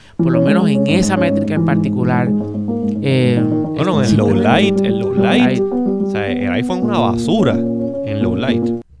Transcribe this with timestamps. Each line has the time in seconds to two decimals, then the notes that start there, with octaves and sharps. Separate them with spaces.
0.19 E3
0.33 C#4
0.47 G#3
0.61 G#3
0.75 C#4
0.88 G#2
1.03 G#2
1.16 C#4
1.30 G#2
1.44 G#2
1.57 E3
1.71 G#2
1.85 G#2
2.00 E3
2.13 G#2
2.27 G#3
2.40 G#2
2.54 G#2
2.68 A#3
2.82 G#2
2.95 G#2
3.10 D#3
3.24 G#2
3.37 D#3
3.51 D#3
3.64 D#3
3.79 D#3
3.93 G#2
4.06 G#2
4.20 A#3
4.34 A#3
4.47 G#2
4.62 G3
4.75 G3
4.89 G3
5.03 G4
5.17 G3
5.30 B3
5.45 G3
5.58 G4
5.71 B3
5.86 G3
6.00 G3
6.14 G4
6.27 B3
6.41 B3
6.55 B3
6.69 B3
6.82 A#2
6.97 A#2
7.10 A#3
7.24 A#2
7.38 C#4
7.52 A#2
7.65 C#4
7.79 C#4
7.93 C#4
8.08 C#4
8.21 A#2
8.35 A#2
8.48 A#2
8.62 A#2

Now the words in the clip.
por lo menos en esa métrica en particular eh, Bueno, es el low light, el low, low light, light. O sea, el iPhone es una basura en low light.